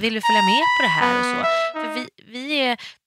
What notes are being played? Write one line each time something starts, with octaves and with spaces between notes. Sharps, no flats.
A#5
B5
B3
E5
D#4